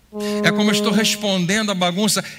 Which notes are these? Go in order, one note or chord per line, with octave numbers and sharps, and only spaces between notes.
G#3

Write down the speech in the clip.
É como eu estou respondendo a bagunça.